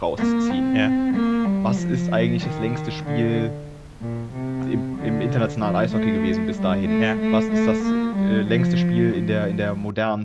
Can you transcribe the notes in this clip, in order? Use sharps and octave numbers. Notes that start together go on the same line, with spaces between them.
A#3
C4
A#3
G3
F3
D#3
D3
A#2
C3
D3
F3
A3
G3
A3
A3
A3
A#3
G3
F3
F3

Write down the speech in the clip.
rauszuziehen. Ja. Was ist eigentlich das längste Spiel im, im internationalen Eishockey gewesen bis dahin? Ja. Was ist das äh, längste Spiel in der, in der modernen